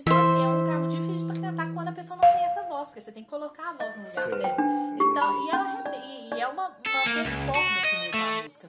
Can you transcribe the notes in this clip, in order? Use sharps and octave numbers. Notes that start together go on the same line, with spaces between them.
E3 C5 E5
F5
D#5
C5
B4
G5
D4
G4
B5
C#4
D5
D5
A4
A#3
C#2
F#4
D#5
A3